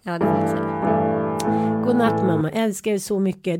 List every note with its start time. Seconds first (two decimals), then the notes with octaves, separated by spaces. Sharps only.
0.21 G2 E3 A3
0.83 G2 E3 A3
1.44 A2 E3 A3
2.06 A2 E3 A3